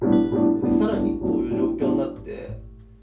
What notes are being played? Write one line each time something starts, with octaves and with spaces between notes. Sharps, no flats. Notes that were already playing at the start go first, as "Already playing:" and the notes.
A2 G3 B3 D4
A2 G3 B3 D4
A2 G3 B3 D4
A2 G3 B3 D4
A2 F#3 B3 D4 G4
A2 F#3 B3 D4 G4
A2 F#3 B3 D4 G4